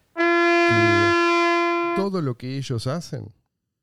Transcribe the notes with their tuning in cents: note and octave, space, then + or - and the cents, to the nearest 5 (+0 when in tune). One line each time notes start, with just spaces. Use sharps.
F4 -35